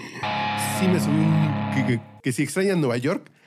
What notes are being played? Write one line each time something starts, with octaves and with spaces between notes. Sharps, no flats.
C#2 G#2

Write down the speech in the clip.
Sí, me subí un. Que, que- que si extrañan Nueva York,